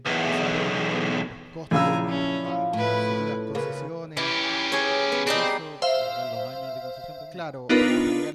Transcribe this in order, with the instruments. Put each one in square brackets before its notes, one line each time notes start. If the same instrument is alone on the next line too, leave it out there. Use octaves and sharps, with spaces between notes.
[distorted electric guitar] B1 E2
[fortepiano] A#1 C#3 E6 [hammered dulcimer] F#2 D4 E4 [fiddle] G#5 A#5
[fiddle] C#4
[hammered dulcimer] F3
[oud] A2 [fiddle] E4 B4
[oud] C#3 A#3 [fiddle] B4
[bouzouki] E3 [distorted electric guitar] C#4 G4
[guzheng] G#4 C#5
B3
[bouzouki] G3 D4 D#4 [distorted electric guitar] C4
[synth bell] C5 E5 F5
B3 D4 D#4 F4 A#4 B4